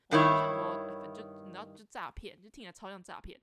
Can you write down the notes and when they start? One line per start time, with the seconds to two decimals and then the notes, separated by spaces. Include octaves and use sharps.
0.11 G2 D#3 E4 C#5